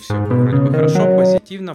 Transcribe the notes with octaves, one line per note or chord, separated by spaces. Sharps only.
G#2
B2
C#3
D#3
F#3